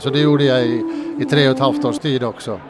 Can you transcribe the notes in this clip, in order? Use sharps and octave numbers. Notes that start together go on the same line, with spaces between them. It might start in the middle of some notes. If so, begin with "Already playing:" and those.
A4
G4
E4
D4
E4
D4
E4
D4
C4
D4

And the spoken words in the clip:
Så det gjorde jag i, i tre och ett halvt års tid också.